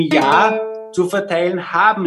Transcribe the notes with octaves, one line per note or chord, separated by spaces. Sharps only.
D#4
G#3
A3